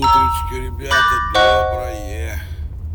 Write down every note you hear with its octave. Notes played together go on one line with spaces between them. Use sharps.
A#5 E6
B5 D6 F#6 G6 A6 A#6
C5 D#5 F#5 C#6 F#6